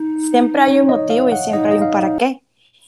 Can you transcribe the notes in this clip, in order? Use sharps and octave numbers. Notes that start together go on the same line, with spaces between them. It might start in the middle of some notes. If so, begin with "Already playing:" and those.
Already playing: D#4
C#5
D#5
F5
F#5
D#4 D#5
D#5
F5